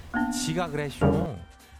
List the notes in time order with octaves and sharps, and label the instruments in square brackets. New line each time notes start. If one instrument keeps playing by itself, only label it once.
[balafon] A#3 B3 D4
[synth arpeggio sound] E2 C#3 G3 [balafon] A#4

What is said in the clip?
지가 그랬쇼.